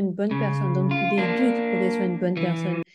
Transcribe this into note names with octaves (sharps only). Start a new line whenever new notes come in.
C#3
F4
A#3 D4
E3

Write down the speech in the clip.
une bonne personne. Donc, tu l'éduques pour qu'elle soit une bonne personne.